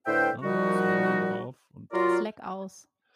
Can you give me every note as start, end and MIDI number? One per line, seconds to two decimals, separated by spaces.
0.07 0.30 45
0.07 0.30 50
0.07 0.30 71
0.07 0.30 72
0.07 0.30 76
0.07 0.30 79
0.43 1.42 46
0.43 1.42 51
0.43 1.42 53
0.43 1.42 55
0.43 1.42 63
0.43 1.42 66
1.92 2.19 54
1.92 2.19 65
1.92 2.19 70
1.92 2.19 74